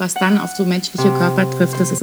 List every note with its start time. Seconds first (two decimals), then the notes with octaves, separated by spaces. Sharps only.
0.16 F#5
0.98 C3
1.73 C5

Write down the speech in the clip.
was dann auf so menschliche Körper trifft, das ist